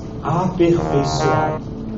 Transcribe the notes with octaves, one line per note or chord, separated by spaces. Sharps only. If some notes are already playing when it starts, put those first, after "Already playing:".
D#2
D#3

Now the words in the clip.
aperfeiçoado.